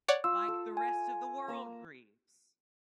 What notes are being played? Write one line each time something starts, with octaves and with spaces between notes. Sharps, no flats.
C#5 D5 F#5
F4 E6
A4
G#5
A#3 A#5 E6